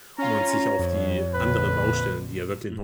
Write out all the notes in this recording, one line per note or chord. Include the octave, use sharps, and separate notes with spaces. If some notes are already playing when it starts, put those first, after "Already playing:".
C#4 F4 C#5 A#5
F2
A#1 D3 B4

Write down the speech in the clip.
und man sich auf die anderen Baustellen, die ja wirklich mhm.